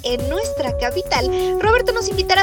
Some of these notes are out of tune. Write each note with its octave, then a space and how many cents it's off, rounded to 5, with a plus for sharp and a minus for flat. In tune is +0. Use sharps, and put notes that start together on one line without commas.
C#5 +25
F#4 -5
F#4 +40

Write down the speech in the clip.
en nuestra capital, Roberto nos invitará